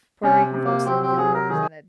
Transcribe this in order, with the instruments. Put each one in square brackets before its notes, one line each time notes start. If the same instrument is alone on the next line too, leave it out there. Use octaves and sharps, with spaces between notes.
[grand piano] C3 [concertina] C#4
[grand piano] C3
[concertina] A#3
[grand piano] F#3 [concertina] C4
[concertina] C4
[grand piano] F#3 [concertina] G#4
[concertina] A#4
[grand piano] D#3 [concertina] G#4